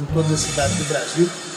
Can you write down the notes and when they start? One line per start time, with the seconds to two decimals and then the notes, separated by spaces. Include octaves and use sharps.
0.09 G#2 D#3
0.35 A#1
0.62 G#2 F3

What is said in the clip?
em todas as cidades do Brasil.